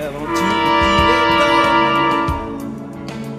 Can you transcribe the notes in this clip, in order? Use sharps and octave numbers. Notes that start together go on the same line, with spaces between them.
E4 A#4 D5 A#5